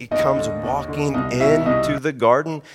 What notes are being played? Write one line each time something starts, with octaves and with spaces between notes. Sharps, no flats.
D#2 D#4 D#5
D3
D#2
D3
C2 D#4 D#5
B2 E4 E5
C2 D#4 D#5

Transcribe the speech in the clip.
He comes walking into the garden.